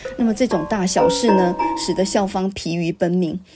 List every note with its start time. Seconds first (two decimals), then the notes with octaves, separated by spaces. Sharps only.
0.05 C5
0.20 F#5
0.51 F#4 D5 A5 C#6
0.98 C#4 B4 C5 G#5 A#5
1.28 D#4 E4 F#4 C#5 D#5 A#5
1.59 D#4 E4 F#4 G#5 A#5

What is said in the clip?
那么这种大小事呢，使得校方疲于奔命。